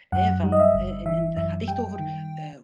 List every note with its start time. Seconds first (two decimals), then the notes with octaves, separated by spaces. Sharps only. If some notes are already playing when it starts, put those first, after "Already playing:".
0.12 F#2 F#5
0.43 G3
0.52 D#5
0.60 E5
0.74 G1
1.06 E3 E5
1.37 F#2 E5
1.68 G3 G5
1.99 D#3